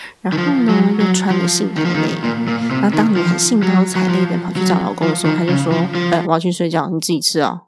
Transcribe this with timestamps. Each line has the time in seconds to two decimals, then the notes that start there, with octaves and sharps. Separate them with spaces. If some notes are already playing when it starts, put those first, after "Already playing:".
0.32 D#3
0.38 F3
0.69 F#3
1.00 F#3
1.30 F3
1.78 D#3
1.85 F3
1.95 D#3
2.24 A#2
2.48 A#2
2.71 C3
2.93 D#3
3.17 F3
3.63 F#3
3.95 F#3
4.09 F3
4.56 F#3
5.03 F3
5.26 D#3
5.49 C#3
5.72 F3
5.95 F3